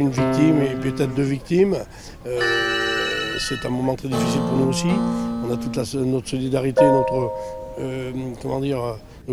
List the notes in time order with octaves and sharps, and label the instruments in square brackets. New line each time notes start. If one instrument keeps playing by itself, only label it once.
[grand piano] C3
[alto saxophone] G4 [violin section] E6 F#6 [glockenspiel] A6 [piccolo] A#6
[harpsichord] A#2 D#3 A3 [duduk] F3
[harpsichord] A#2
[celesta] C5 D#5 A#5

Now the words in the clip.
une victime et peut-être deux victimes. Euh, c'est un moment très difficile pour nous aussi. On a toute notre solidarité, notre, euh, comment dire, de